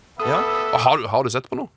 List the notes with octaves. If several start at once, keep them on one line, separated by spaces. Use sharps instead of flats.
G3 B3 A4 E5 D#6